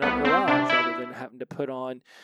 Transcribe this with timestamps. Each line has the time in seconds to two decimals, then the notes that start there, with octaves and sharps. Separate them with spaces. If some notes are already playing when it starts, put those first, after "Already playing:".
0.02 C2 B3
0.25 C4
0.47 C3 D4
0.70 E4